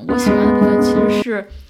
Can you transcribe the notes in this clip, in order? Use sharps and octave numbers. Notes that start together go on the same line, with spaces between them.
B3
G#3
B3
G#3
B3
G#3